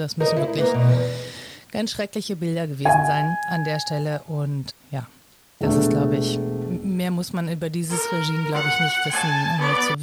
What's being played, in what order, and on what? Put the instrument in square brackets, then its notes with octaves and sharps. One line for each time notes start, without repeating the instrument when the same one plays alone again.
[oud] D#4 A#4
E4
A#3 B3
B2
E2
[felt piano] G#5
E1 A3 D4
[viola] A#4
F#5
G#5 A5
B3 D5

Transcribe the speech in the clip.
das müssen wirklich ganz schreckliche Bilder gewesen sein an der Stelle. Und ja, das ist, glaube ich, mehr muss man über dieses Regime, glaube ich, nicht wissen, um zu